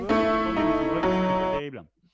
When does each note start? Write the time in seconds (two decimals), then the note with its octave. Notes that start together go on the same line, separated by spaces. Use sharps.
0.09 A3 E4
0.57 D#4
1.03 F#3